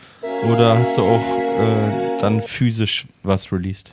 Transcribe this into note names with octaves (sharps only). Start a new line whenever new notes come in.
A#3 C#4 F#4 A#4 E5 F5 G#5